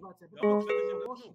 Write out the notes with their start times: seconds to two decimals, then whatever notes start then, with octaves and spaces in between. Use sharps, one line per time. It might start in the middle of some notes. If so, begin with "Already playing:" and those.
0.43 G#3 G#4
0.69 G#4 B4